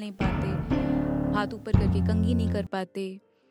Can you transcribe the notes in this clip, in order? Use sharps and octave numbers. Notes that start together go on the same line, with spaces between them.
F1 A#1 D#2 C#3
D1 C4 D4
F2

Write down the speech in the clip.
नहीं पाते। हाथ ऊपर करके कंगी नहीं कर पाते